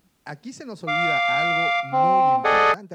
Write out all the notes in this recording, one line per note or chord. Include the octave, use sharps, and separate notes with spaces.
F5 D6
C4
G#4 A4 D5 D#5 F#5 G#5